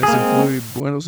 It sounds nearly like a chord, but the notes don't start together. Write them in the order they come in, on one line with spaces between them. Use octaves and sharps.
G#4 A#3 G#3 C4